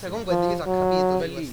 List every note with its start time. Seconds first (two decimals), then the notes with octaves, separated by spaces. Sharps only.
0.31 F3
0.66 F#3